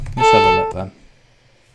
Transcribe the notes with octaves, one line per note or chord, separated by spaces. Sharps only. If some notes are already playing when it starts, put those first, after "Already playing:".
A4